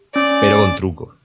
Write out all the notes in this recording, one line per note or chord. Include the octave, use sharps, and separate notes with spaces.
C#4 D5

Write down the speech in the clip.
pero con trucos.